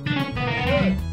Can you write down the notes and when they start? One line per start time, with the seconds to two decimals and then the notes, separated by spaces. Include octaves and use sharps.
0.07 D4
0.16 C#4
0.37 B3
0.47 A#3
0.57 B3
0.66 C4
0.77 G3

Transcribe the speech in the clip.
viens,